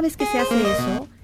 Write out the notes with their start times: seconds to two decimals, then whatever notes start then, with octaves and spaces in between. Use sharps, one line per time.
0.20 G#4
0.39 C5
0.51 A#3
0.65 D#5
0.78 B2